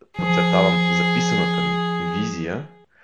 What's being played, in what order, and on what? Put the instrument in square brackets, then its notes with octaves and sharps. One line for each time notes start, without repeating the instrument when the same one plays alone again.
[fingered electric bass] F3 [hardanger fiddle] G#4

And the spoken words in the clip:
подчертавам, записаната ни визия